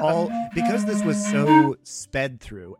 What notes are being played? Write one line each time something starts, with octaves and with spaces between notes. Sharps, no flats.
G#3
A#3
G#3
A#3
G#3
G#3
G#3
G#3
D#4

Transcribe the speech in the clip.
all because this was so sped through.